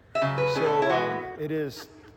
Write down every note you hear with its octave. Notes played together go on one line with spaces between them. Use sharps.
E5
C#3 F#3
B4
B2 A3 C#4 G#4
A4
E4
E3 G#3 B3 F#4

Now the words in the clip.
So um, it is,